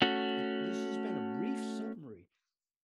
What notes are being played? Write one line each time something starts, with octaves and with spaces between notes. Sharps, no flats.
A3 C#4 F#4